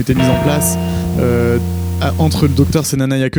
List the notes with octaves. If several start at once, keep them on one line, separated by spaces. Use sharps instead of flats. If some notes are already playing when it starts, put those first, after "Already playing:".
F2 F3 A#4 E5